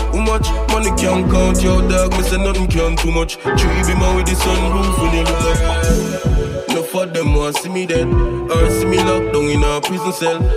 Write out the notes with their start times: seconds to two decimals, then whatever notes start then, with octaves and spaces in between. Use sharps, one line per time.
0.86 E2 F#3
3.44 D#1 C2 G3 G#4 G6 A6
5.90 D1 E3 G#3 C#4
6.24 B1 E2 G#2 C#3
7.95 B1 C3 F4
8.60 A1 G2 E4 A4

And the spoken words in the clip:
How much money can't count, yo dog? Me say nothing can too much. Tree beamer with the sunroof when you look up. No for them want see me dead. Or see me locked down in a prison cell.